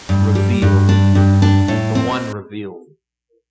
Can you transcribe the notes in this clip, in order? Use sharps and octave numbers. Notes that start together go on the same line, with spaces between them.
G2
G3
G2
D4
G2
D4
A2
C4